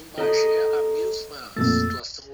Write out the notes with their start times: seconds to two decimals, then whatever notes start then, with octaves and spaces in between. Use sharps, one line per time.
0.18 A4 C#5 D#5 A#5
1.56 F2 A#2 A3 E6 A6